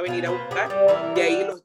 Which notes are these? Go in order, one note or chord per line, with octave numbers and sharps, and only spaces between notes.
B2 F5 G#5
A#3 B4 C5
G4 G#4
G3 G4
E3 E4 A#4
G3 F#4